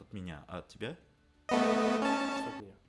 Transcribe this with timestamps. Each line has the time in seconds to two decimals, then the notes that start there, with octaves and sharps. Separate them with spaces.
1.49 A3 B3 D#5
2.02 C#4 A5